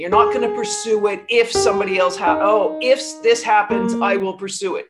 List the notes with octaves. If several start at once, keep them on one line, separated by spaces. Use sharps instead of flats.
G#4
G4
D#4
A#3